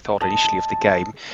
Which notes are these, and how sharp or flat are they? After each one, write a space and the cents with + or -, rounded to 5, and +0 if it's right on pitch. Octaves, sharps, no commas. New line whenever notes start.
D#5 +0 A5 +0